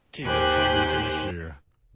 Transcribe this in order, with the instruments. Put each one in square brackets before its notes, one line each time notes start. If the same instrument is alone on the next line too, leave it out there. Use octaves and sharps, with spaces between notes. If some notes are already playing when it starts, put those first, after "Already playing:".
[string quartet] D#2 D#3 G4 C5 G#5 F#6